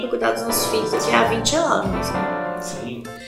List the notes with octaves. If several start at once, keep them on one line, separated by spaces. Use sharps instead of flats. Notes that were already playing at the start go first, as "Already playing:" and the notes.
B2 G5
B1 G#2 E4 A#4 B4 D5
D3 F#3 G#3 C4 D5
A3 G4 A4 B4 D5
F3 F#3 A3 D4 F4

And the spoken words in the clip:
para cuidar dos nossos filhos daqui a 20 anos, né? Sim,